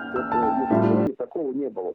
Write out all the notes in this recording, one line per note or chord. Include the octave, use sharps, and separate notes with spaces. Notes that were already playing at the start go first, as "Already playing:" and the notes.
Already playing: F6 G6
E6
A5
G5
A2 G3 D4 F4 E5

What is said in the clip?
вот э, в межсезонье такого не было.